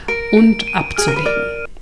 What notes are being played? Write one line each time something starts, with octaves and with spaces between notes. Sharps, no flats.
A#4 D7
D7
D#7
G#4 F6
A#4
B4
A#4 D5 F6